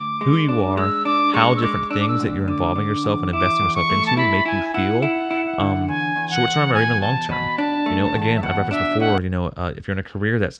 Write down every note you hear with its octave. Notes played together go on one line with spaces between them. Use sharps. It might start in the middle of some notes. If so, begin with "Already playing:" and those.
Already playing: D2 D6
G#3
D4
G#3 E6
D4 D6
G#3 C#6
E6
G#3 D6
D4 E6
D6
E6
D2
D3 D6
D3
E2
E4 D6
E2
C#6
A3
A5
E4 B5
E4 G#5
G#5
E4 F#5
E4 F#5
E4
F#5
D3
E2 G#5
E2
F#5
E2
B2 G#5
E2 A5
B2 B5
D4 A5
A3
E2
E5
B2 F#5
D4 E5
B2 F#5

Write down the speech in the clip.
who you are, how different things that you're involving yourself and investing yourself into make you feel, um, short term or even long term. You know, again, I've referenced before, you know, uh, if you're in a career that's